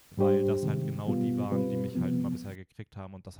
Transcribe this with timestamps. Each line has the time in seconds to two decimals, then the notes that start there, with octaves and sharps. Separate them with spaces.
0.17 G#2 G3 D4 G4 C5
0.63 C3 D#3 G#3
1.07 B2 G3 B3 F4
1.51 B2 G3 C4 F4 B4
1.95 C3 F3 B3